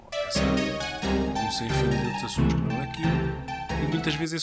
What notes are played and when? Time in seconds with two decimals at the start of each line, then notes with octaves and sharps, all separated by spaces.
0.12 D5 E5
0.35 C#2 C3 D#3 G3 C#5 D#5
0.57 C#5 D#5
0.80 F#5 G#5
1.02 C#2 C3 D#3 G3 G#5 A#5
1.35 G5 A5
1.69 C#2 C3 D#3 G3 G5 A5
1.91 G#5 A#5
2.04 A5
2.14 G#5 A#5
2.36 C#2 C3 E3 A3
2.70 G5 A5
2.97 A#5
3.03 C#2 C3 E3 A3 G5 A5
3.48 G5 A5
3.69 C#2 C3 E3 A3 G#5 A#5
3.92 E5 F#5
4.10 G#5